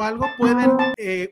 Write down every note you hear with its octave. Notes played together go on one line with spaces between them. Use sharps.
A5
B3
C4
A5